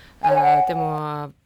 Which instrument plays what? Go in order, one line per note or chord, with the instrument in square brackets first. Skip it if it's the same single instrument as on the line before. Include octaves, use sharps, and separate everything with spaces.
[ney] G#5
C#5
G#5
F#5